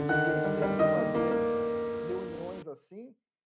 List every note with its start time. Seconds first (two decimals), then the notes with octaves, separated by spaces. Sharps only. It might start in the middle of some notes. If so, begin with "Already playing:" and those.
Already playing: D3
0.09 D#3 F#5 F#6
0.27 D#3
0.44 G3
0.62 G3
0.79 D#3 D#5 D#6
0.97 A#3
1.15 A#3
1.31 A#3